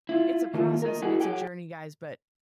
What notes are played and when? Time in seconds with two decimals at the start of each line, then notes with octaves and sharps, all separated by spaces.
0.09 E4 F4
0.54 D#3 A3 A#3 F4
0.82 A#4 D#5
1.02 E4 F#4 G#4 F#5
1.21 F#3 G#4 F#5 G5